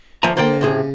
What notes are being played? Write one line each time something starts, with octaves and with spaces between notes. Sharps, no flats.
D2 F3 E5 G#5 A#5
A#3 C5 D5 G5
A2 C3 G#4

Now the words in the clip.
Øh,